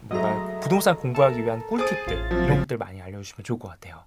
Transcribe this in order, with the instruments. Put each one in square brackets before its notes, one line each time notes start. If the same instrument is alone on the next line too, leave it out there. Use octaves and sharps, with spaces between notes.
[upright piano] F#3 G#3 A3 [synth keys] D#5 A#5
[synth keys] A4 A#4
[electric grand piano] G#4 [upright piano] C5 [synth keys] D#6 A6 D7
[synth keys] A1 F4 A6
[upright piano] C3 F#3 [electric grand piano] F3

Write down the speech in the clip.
뭔가 부동산 공부하기 위한 꿀팁들 이런 네. 것들 많이 알려주시면 좋을 것 같아요.